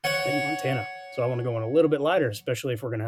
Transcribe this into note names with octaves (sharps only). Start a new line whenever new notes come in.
C#5 F#5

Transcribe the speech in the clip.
in Montana. So I want to go in a little bit lighter, especially if we're going to